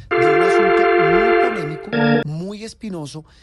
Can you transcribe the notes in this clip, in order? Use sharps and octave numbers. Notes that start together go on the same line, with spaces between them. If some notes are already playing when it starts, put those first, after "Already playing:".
F4 G4 A4 F5
D3 A#3 A#4 A5 G#6